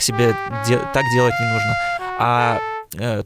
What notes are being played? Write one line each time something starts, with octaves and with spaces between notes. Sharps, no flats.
G4
C#4
A#5
F5
F#4
A4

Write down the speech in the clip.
себя де- так делать не нужно. А э,